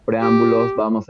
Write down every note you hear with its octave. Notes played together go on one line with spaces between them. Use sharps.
G4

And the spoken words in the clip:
preámbulos, vamos